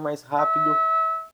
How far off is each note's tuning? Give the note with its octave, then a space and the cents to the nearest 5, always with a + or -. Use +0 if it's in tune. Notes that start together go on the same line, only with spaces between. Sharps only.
E5 -25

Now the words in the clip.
mais rápido.